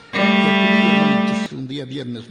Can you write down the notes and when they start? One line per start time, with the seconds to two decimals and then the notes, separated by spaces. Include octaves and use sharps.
0.13 G3 A3